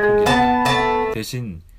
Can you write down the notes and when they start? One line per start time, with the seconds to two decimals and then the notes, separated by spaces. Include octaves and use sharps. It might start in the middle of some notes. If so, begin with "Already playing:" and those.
Already playing: G#3
0.26 B3 A5
0.65 A3 A5